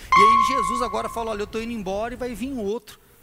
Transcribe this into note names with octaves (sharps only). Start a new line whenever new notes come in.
C6 C#6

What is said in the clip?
E aí Jesus agora fala: olha, eu estou indo embora e vai vir outro.